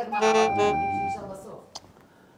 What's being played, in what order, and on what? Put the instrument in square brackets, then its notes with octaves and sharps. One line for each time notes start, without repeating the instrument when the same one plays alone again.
[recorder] G#5
[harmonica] A3 [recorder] G5
[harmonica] A3
G#3